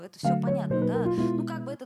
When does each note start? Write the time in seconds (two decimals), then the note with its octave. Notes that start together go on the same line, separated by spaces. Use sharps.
0.23 D3 F#3 A3 F5
0.47 C#5
0.70 B2 F#3 A#3 D#4 C5
0.82 B4
0.94 A#4
1.05 F4
1.17 B2 G#3 B3 E4 F4